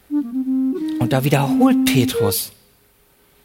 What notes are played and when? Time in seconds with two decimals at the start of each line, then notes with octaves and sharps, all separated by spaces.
0.10 D4
0.23 A#3
0.33 C4
0.45 C4
0.74 F#4
0.79 D#4
1.12 A#3
1.36 A#3
1.47 C4
2.14 A#4